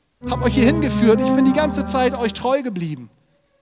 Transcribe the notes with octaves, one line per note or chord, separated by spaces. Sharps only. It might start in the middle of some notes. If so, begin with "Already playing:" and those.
D2 C3 B3
G#3
C4
D#2 G3
G3